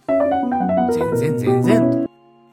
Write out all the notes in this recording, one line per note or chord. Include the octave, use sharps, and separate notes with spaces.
C#4 E5
D5
C#4
F#5
B3
G5
F#2 F#5
E5
B3 F#5
A#4
E3
B4
B2 A#4
B2
B2 G4
B3
E4
C#4